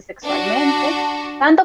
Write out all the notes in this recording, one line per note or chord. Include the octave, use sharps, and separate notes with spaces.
D4 F#4